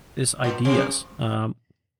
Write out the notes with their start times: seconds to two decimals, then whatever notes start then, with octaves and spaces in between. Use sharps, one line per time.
0.44 A#2
0.65 C3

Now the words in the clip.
is ideas, um,